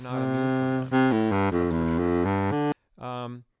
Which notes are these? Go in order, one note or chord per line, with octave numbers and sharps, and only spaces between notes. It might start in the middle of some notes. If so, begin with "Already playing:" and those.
C3
C3
A2
G2
F2
E2
F2
G2
D3